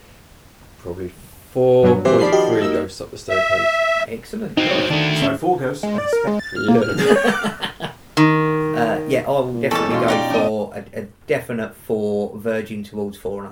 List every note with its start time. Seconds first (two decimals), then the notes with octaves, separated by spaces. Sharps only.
1.83 G2 F#3 B3
2.05 E3 C4 G4 C5 D6
2.19 D#3 F3 D5 B5 C7
2.32 F#4 G4 D#5
2.61 A#3 D#4 E6
3.30 E5
4.57 F#3 C4 D#4
4.71 D#4 C#5
4.90 D#3 A3 D4
5.20 D#2 C#4 E5
5.83 G#3
5.98 D5
6.13 A#4
6.27 G#3
6.39 A6
6.56 F6
6.68 A#3
6.82 F6
7.00 G#4
7.16 C#5
7.32 D6
8.17 D#3
9.53 A#2
9.71 E2 G#2 C#4 A4 D5 A5
9.91 B2 F4
10.08 D#4 G4 D5
10.30 E1 C#4 D#5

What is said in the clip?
probably 4.3 ghosts up the staircase. Excellent. Nice. So four ghosts and a spectrum. Yeah. Uh, yeah, I will definitely go for a, a definite four, verging towards four and